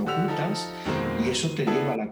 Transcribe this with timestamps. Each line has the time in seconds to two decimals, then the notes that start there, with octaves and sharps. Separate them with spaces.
0.06 D3 F#4 G4 E6 F7
0.28 F3 D#4 A4
0.85 F2 B2 D#3 G#3 A#3 C4
1.35 D#7
1.67 B3 D4 E4 G#4 A4 B4